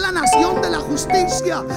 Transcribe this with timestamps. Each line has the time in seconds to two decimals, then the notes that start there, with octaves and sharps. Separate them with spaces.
0.23 F#5
0.32 D#4 A4 A5
0.52 A3
0.71 A3
0.91 D#4
1.10 A3 F#5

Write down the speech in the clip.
la nación de la justicia.